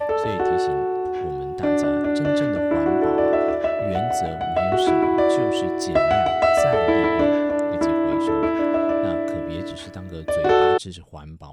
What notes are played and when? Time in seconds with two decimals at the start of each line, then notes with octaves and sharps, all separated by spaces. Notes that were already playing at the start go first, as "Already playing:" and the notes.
Already playing: D5 A5
0.09 A4
0.24 A4
0.39 F#4
1.63 D4
1.83 D4
2.04 D4
2.25 D4
2.56 D4
2.71 E4
2.86 F#4
3.02 A4
3.18 D5
3.33 E5
3.48 D5
3.64 E5
3.79 D5
3.95 F#5
4.10 F#5
4.26 F#5
4.41 F#5
4.56 E5
4.72 F#4
4.87 E4
5.03 E4
5.18 D5
5.95 E5
6.11 F#5
6.26 F#5
6.42 E5
6.57 D5
6.73 A4
6.88 E4
7.04 E4
7.19 D4
7.50 D4
7.81 E4
8.12 E4
8.27 A4
8.43 E4
8.59 D4
8.74 E5
8.89 D5
10.28 D5
10.44 F#4
10.49 A4